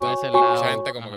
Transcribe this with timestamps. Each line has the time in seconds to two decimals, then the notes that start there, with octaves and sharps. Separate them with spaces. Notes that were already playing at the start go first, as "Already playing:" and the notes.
Already playing: F#4 C#5 G#5 C#6
0.34 F#4 C#5 G#5 C#6